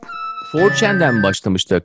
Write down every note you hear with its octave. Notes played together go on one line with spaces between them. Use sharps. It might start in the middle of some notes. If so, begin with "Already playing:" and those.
Already playing: A#3
F6
E6
E6
C#3 E3 G3 A6
G6
A6
G6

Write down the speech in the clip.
4chan'den başlamıştı